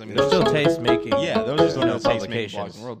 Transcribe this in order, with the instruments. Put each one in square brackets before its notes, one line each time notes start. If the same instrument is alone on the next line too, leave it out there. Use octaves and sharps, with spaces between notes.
[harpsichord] C#4 G#4
A4
A3 G#4
E3
E4 G#4
C#4
A3
E3 G#4
E4
C#4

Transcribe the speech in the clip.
I mean, They're those still some of the- taste making. Yeah, those are you some know of the taste making blogs publications in the world.